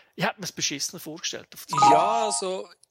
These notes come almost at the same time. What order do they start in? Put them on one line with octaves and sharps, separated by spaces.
B5 D#6 G#5 A#5 F5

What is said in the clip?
ich hätte mir es beschissener vorgestellt. Auf das. Ja, also,